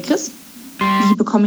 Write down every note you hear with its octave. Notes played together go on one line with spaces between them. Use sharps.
G3 C6